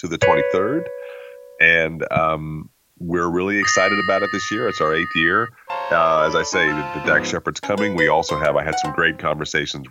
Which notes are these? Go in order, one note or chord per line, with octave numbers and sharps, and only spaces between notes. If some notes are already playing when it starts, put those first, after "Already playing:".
B4 C#5
D#6 A6 A#6 C7
C5 C#5 F5 A5 A#5 E7
A4 C#5 D5 B5
D#4 G#5 C6
F4 C5 A5 E6 F6
G#2 F3 B3
C#4
B4
B4
C5
G3
F#5
C4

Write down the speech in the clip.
to the 23rd, and um, we're really excited about it this year. It's our eighth year. Uh, as I say, the, the Dax Shepard's coming. We also have. I had some great conversations